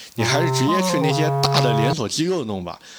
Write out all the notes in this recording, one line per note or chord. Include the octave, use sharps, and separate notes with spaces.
A#2
C3
G#3
F#3
F3
D#3
C#3